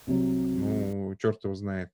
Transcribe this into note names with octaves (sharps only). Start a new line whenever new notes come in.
C2 C3 F#3